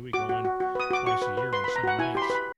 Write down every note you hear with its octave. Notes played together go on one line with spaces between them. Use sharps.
F#4 D6
F#4
F#4
F#4
B4 D#6
F#4 D6
F#4 C#6
B4
B4
B4 C6
B5
B4
A#5
F#4 F#5
E4 G#5
G4 C6
B5
B4
B5